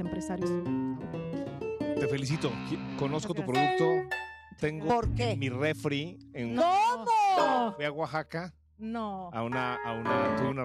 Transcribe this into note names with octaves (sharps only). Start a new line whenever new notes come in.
D#4
F3
C3
E2
E3
C#4
C#3
A4
D4
A4
C2 C3
F#4
A5
A2 C#4
A#4 D5 A#5 D#6
G#4 A#5 F6
G2 C3 C#4 D4 E4
A1 A3 B6